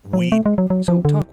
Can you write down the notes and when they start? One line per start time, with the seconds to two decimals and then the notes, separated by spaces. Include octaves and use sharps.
0.13 F#3
0.20 F3
0.32 A3
0.46 G#3
0.58 F#3
0.70 F#3
0.88 F3
1.05 D3